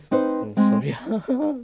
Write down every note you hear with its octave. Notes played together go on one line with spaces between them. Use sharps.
C4 D#4 B4 C5
G#3 C4